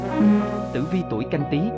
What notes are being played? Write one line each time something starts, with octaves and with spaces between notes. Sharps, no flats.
G3
D#4
G#3